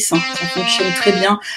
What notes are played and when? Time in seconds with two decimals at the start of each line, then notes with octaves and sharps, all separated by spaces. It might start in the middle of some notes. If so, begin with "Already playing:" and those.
0.15 C4
0.36 C4
0.57 A#3
0.79 C4
1.01 A#3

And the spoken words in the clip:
Ça fonctionne très bien.